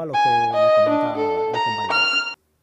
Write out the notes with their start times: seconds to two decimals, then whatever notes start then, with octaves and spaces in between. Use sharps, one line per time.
0.14 G#5
0.53 D#5
0.88 D4
1.17 A4
1.54 A#5
1.91 F6